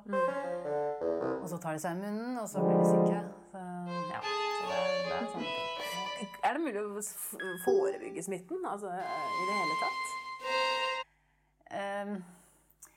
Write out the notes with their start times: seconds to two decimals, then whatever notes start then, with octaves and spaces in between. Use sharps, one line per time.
0.12 C5
0.28 C#4
0.43 F3
0.65 D3
1.01 E2
1.20 C2
2.54 D3 F3 G3 G#3
3.87 C5
4.22 G#4 A5
4.65 C#5 D5
5.06 G#4
5.37 B4 E5
5.79 D5 B5
7.40 G#6
7.68 G4
9.07 C6
10.43 C5 A#5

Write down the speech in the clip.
Mm. Og så tar de seg i munnen, og så blir de syke. Så, ja, så det, er, det er sånne ting. Er det mulig å forebygge smitten altså, i det hele tatt? Um,